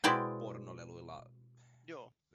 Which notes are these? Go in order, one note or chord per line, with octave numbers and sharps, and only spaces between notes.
B2 G#3 C4 E4 D5 G5